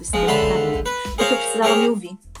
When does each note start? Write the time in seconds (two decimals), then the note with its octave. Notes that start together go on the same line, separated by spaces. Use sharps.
0.13 F3 G#3
0.27 C#2 D3 E5 A5 B5 C6
0.86 B4
1.18 G#4 A#4 C5 C#5 F5
1.62 G4 G#4 A#4 C5 C#5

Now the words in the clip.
esse tema para mim, porque eu precisava me ouvir.